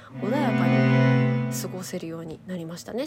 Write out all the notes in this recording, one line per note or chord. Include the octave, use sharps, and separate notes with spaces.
C3 A3 B3